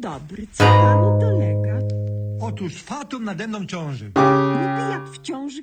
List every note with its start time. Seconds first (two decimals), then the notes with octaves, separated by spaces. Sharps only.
0.60 G#2 B4 A#5
4.16 C#3 G4 D6